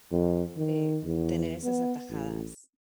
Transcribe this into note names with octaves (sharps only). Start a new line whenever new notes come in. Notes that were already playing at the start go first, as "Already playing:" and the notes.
F2
D#3
E2
B3
A1